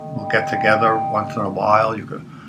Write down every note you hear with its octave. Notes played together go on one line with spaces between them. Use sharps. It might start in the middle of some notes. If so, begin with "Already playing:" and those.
Already playing: D#3 A3
G3 B3 D#4
C4
D#4 G4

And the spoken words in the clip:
we'll get together once in a while. You could,